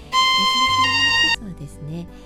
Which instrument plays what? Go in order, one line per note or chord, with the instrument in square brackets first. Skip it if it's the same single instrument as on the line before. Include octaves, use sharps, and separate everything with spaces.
[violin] C6
A#5